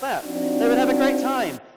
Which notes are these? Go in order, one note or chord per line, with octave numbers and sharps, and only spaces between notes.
F3 C4 D4 D#4 F#4